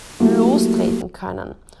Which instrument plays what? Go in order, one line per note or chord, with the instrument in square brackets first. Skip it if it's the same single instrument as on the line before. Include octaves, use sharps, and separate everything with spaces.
[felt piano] F#3 A3 A#3 E4 G4